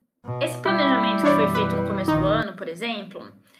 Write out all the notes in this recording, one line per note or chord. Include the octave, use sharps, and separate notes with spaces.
B2
G3 E4 G4
F#2 B2 E3 D4 C#5 D5
B4
A#1 D#3 D#4